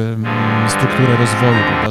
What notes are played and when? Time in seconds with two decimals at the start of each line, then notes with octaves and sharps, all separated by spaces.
0.23 G2 D3 F3 G#3
0.86 G#2 F3 G#3 C4
1.50 D#2 D3 F3 C4 A#5